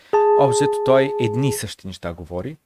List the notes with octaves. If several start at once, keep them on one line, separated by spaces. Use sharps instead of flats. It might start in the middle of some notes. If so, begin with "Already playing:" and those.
G#4 A5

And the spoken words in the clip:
Общо той едни и същи неща говори.